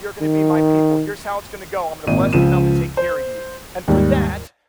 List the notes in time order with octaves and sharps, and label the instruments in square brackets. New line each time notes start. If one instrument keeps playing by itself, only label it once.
[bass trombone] D#3
[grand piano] G#1 A#2 D#5 D#7
C#2 F3 D#7 E7
C5
D#2 G#2 G3